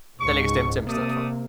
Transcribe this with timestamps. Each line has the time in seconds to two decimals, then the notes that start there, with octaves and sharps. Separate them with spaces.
0.20 C#2 G#2 C#6
0.87 C3 A3 A#3 D5 D#6